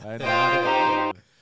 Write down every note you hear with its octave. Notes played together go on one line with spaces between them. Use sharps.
F4 C5 D#5 G5
D#4 G4 C5